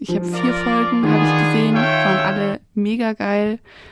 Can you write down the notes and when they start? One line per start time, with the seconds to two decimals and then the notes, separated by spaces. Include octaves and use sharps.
0.09 F3
0.33 F4 A#4 D5
1.03 D#3 B3 D4 F4 G#4
1.72 F4 A4 C#5 E5 G5